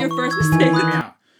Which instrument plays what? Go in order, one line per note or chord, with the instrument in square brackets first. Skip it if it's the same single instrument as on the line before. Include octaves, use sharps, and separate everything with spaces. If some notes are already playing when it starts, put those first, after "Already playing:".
Already playing: [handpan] E3
[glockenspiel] C#6
E6 G#6
[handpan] D#3
[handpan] E3 [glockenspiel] G#5
[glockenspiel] B5 D#6 F#6